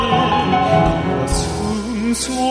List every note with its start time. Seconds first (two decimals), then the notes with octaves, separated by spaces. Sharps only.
0.12 E2 F#5
0.32 G#5
0.42 C#3 F#3
0.52 F#5
0.66 E5
0.72 E2 F#5
1.03 C#3 F#3
1.33 E1